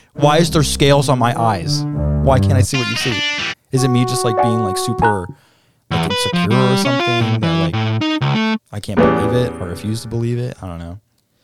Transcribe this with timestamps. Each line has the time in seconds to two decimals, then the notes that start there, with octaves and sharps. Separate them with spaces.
0.17 D#3
0.49 C2
0.92 C3
1.36 E3
1.64 D3
1.95 D2
2.30 G2
2.75 F4
2.96 D#4 F#4
3.12 D4
3.39 E3 G3
3.78 F#4
4.38 D5 F#5 G#5
5.02 G#5 A#5 F#6
5.91 E2
6.10 B4
6.33 F3
6.51 G3
6.85 C#4
7.00 F4
7.21 A2
7.43 E3
7.73 A2
8.01 D#4
8.21 C#2
8.35 A3
8.97 E2 A2 E3 G3 B3 C#4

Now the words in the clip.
Why is there scales on my eyes? Why can't I see what you see? Is it me just like being like super like insecure or something that like I can't believe it or refuse to believe it? I don't know.